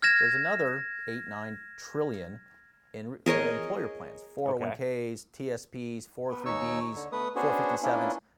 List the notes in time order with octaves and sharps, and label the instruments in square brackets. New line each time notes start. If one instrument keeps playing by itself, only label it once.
[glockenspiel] F6 G#6 A#6 E7
[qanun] G#4 A#4 C#5 D#5
[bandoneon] B3
D#2 D#4 C#5 C#6 E6
D3
A3 B3 B4 D#6
B3 C#4 D4 F#4 G#4 C5
A#3 B3 C#4 D4 E4 F4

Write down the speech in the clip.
There's another eight, nine trillion in uh, employer plans, 401ks, TSPs, 403bs, 457s,